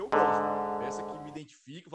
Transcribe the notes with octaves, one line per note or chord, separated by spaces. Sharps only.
G#2 D3